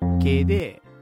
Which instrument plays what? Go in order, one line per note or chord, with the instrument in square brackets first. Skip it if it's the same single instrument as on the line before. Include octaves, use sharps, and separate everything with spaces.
[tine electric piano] F2